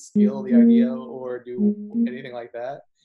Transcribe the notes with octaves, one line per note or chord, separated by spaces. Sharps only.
G#3
A#3
G#3
A#3